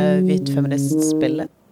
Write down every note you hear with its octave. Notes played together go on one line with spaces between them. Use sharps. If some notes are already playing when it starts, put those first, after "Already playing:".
Already playing: F#3
C#3
D#3